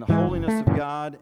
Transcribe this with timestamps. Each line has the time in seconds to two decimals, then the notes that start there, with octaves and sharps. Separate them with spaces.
0.08 G#2 E3 F3 G#3
0.27 F#1
0.48 A3
0.67 F#2 A#2 C#3 E3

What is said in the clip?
the holiness of God